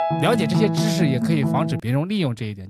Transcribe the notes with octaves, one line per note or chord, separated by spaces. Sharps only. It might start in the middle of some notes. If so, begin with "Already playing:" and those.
Already playing: E5 G#5
E3
A2
E3
E3
A2
A2
E3